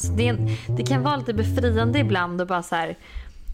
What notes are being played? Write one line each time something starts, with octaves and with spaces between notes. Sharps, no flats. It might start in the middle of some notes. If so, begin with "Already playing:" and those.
F2
A2
A2
A#2
B2
C3
F#2
F2
A2
A2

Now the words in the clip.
Så det, är en, det kan vara lite befriande ibland att bara så här,